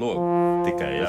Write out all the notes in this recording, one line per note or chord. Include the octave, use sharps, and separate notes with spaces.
F3
F3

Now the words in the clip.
logu. Tikai jā,